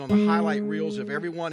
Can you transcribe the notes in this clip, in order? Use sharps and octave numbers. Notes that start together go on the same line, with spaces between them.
G#3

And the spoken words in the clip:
on the highlight reels of everyone